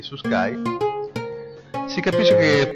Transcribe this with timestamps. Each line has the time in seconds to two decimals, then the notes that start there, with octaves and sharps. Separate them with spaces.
0.24 A#3
0.66 F4
0.81 G#4
1.16 A#4
1.74 C#4
2.12 F3
2.31 G#2
2.53 D#3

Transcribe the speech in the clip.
su Sky, si capisce che